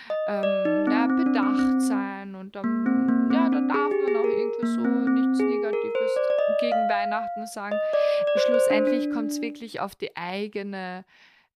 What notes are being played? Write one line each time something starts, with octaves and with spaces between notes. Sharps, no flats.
D#5
D5
D#4
C4
C4
D4
C4
C4
A#3
C4
A#3
C4
D4
G#4
G4
G#4
A#4
A#3
C4
C4
G#4
A#4
C5
D5
D5
D#5
F5
D#5
D5
D5
C5
C5
D4
D4